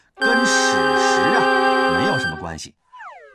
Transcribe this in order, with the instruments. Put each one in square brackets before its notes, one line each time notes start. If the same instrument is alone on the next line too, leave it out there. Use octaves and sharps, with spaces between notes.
[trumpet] C4 [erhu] G4 [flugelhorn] G#4 [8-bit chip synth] G6